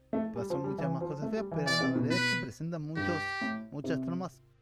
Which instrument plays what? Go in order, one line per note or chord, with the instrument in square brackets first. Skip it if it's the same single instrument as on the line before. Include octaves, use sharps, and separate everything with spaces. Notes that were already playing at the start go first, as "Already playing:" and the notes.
[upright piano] A3
G3
F3
G3
E3
F3
A3
G3
E3
[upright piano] E3 [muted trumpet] D5
[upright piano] C3
B2
[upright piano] B2 [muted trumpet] B4
[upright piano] G2 [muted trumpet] G4
[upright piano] A2
C3